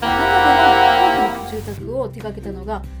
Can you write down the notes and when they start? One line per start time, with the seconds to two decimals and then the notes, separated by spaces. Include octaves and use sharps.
0.03 A#3 C4 E4 G4 F#5